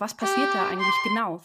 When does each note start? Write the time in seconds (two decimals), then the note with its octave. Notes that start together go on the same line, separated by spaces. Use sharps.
0.22 G4
0.80 C6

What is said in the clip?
Was passiert da eigentlich genau?